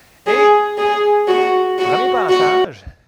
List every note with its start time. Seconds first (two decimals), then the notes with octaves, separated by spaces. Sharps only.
0.27 G#4
0.78 G#4
1.28 F#4
1.79 F#4
2.29 F#4